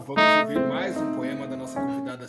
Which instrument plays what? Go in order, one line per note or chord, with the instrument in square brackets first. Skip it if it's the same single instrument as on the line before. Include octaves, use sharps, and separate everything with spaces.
[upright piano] A3 [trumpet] D#4
[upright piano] C4
D#4
C#4